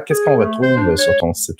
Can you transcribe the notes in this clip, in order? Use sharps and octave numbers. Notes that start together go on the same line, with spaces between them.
G#4
A3
C5
D4
C#5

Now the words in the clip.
Qu'est-ce qu'on retrouve sur ton site?